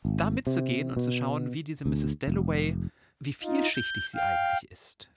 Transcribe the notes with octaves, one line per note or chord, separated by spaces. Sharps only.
G#1
C3
B2
D2
F1
D#4 F4
G6
F5 G5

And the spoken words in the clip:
da mitzugehen und zu schauen, wie diese Mrs. Dalloway, wie vielschichtig sie eigentlich ist.